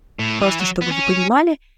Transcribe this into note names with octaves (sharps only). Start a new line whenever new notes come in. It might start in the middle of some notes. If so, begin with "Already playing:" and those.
A2
E3
F#3
B3
C#4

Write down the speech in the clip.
просто чтобы вы понимали,